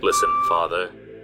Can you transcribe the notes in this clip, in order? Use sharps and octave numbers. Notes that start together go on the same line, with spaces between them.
D6